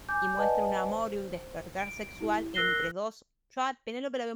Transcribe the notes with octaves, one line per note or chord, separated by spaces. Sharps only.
G#5 D6 G6
B4 D5 D#5 F#5 G#5 A5
C5
D7
E4 G4
A#4 E6 F#6 A#6 C7 G7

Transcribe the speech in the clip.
y muestre un amor y un despertar sexual entre dos yo a Penélope la veo